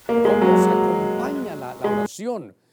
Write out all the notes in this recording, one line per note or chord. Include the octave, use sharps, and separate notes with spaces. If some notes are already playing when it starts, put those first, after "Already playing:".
A#3
G#3
F#3
G#3